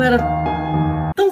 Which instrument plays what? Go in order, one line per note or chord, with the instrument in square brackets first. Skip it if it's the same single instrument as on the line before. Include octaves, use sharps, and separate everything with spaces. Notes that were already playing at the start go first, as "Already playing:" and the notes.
Already playing: [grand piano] D#2
D#3 F5
D#3 G#5
D#2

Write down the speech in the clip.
era tão